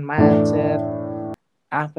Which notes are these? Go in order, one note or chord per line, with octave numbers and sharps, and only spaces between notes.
A2 E3 A3 D4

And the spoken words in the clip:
macet apa